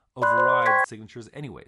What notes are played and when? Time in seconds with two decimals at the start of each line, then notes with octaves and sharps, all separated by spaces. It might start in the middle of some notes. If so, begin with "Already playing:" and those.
0.22 D5 B5 C6 F#6
0.38 C5 C6
0.66 G5 C#6 G#6 B6